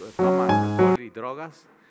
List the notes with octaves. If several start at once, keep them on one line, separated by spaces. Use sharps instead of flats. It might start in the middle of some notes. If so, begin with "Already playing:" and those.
F#3 C#4
G#2 G#5
F#3